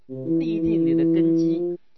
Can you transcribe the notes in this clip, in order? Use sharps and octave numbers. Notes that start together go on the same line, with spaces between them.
C3
E3
E3
E3
F3